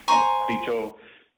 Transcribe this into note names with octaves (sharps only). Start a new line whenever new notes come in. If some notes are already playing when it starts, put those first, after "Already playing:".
C5 G#5 A#5 C#6